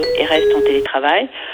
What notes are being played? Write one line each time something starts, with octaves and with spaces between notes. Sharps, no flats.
B4
G#4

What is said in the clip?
restent en télétravail.